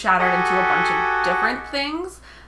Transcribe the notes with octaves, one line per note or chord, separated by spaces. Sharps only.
F#4 G4 A4 D#5 F#5 G#5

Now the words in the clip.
shattered into a bunch of different things.